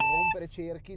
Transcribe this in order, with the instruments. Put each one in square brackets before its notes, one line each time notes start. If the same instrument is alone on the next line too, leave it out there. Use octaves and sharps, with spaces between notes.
[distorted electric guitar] A5